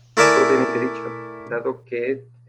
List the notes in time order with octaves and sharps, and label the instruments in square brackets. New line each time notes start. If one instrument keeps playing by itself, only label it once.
[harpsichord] A3 E4 A#4 D5 E5 G#5